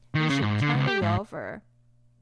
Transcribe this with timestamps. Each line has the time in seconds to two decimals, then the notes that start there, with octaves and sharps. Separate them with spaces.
0.15 D#3
0.30 C#3
0.42 G#2
0.61 D3
0.74 C#2
0.87 G4
1.02 G#2